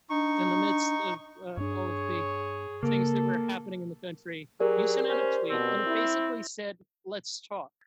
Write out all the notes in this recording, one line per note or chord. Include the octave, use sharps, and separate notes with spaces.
D4 D#4 C#6
G2 D4 G#4 C#5
C#3 A#3 A4
F#3 G4 G#4 A#4 D5
C#4 C5
B2 C4
E4